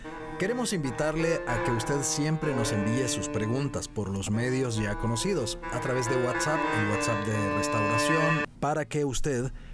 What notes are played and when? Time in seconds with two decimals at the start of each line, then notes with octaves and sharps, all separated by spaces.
0.04 D#3
0.11 E3
0.20 D#3
0.84 E3
0.90 D#3
1.19 F3
1.48 E3
1.56 F3
1.64 E3
1.76 D#3
2.41 C3
2.52 C#3
2.62 D3
4.33 D#3
4.76 E3
5.19 F3
5.62 E3
5.73 D#3
5.84 E3
6.05 F3
6.27 F3
6.34 E3
6.54 D3
6.63 D#3
6.92 D3
7.34 D3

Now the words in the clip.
Queremos invitarle a que usted siempre nos envíe sus preguntas por los medios ya conocidos, a través de WhatsApp, el WhatsApp de restauración, para que usted